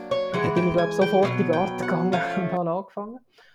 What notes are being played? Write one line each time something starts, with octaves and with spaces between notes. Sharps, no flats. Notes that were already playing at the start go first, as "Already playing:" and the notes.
Already playing: F#3 A#3 D4
C#5
E3 G#3 F#5
G5
G#5
G5
B2 F#3 B3
G5
F#5
F3 A3 C#4 F5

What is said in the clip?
Und dann bin ich, glaube sofort in die Garten gegangen und habe angefangen.